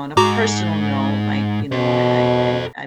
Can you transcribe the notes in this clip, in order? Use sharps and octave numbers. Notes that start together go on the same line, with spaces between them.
G#2 F#4 A#5 D6
B2 A4 C5